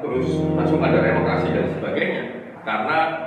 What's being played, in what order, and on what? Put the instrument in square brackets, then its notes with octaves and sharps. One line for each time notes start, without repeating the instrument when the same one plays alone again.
[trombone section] F2 D#3